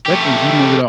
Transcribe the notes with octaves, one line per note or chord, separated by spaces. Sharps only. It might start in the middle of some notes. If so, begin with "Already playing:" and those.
A3 G4